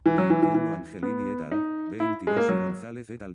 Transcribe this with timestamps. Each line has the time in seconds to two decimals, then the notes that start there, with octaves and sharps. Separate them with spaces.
0.06 E3
0.18 F#3
0.30 E3
0.43 E3
0.54 E3
1.03 B3
1.51 D#4
2.00 E4
2.27 G#3
2.37 A#3
2.49 F#3